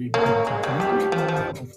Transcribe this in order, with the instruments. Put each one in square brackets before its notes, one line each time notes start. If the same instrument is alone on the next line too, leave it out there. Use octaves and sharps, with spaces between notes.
[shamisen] A#3 [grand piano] C#5
[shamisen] G#3
G3
[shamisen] F3 [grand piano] G4
[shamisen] F3
F3